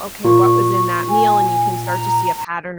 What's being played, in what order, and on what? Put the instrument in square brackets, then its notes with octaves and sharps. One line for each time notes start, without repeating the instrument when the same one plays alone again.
[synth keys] A#2 [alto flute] C#6
[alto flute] G#5
A#5